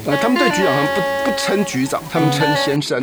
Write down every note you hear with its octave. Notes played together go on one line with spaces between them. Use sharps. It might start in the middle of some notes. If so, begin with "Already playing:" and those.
C#4
F4
D4
C#4
B3
D4
C#4